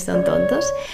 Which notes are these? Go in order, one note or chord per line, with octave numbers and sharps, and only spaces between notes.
C#3 C#5 D5